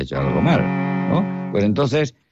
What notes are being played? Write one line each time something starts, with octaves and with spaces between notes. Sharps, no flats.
C#3 F#3